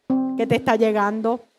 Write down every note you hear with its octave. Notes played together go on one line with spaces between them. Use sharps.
C4